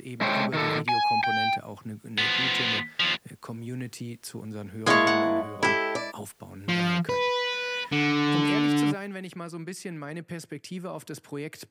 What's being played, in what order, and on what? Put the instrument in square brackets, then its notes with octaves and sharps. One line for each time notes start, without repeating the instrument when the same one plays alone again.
[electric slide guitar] G#3 A3 C5 C#5 G5
D#3 A4
G#5
G5
[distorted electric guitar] F3 B3
D#2 F3
[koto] G#3 C#5 [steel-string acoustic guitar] A#3 E4 A5
[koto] F#5
[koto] E4 [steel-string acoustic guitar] G4 A4
[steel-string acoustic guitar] D5
[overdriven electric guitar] F3
B4
D3